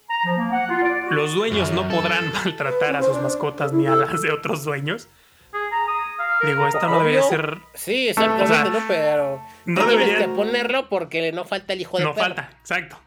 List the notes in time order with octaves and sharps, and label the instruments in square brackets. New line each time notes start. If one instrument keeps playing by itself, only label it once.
[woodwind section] A#5
F3
A#3
F#5
F4
D5
F#4
[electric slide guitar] F#2
A4
[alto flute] B4
C#4
C5
D4
A4
E4
A4
[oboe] G#4
A#5
D#6
F5
A#4
A#5
D#5
B5
[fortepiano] A3
[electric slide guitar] A3 C5 [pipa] D#4 A#4 [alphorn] F#4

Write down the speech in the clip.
Los dueños no podrán maltratar a sus mascotas ni a las de otros dueños. Digo, esto no debería ser. Sí, exactamente, ¿no? Pero. No debería. Tienes que ponerlo porque no falta el hijo de No falta, exacto.